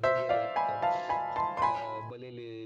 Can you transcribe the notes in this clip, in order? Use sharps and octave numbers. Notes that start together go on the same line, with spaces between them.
C5 E5
D5 F5
G#5 B5
F5 A5
G#5 B5
A5 C6
C6
G#5 B5